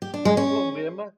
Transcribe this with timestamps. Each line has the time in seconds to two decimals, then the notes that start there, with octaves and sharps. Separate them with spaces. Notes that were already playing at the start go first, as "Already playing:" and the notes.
0.02 G4
0.14 D4
0.25 G#3
0.37 C#4